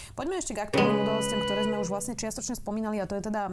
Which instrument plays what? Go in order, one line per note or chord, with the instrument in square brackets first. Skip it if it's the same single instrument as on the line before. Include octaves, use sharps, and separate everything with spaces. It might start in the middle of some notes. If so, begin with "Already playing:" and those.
[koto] C#3 G#3 [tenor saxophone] B4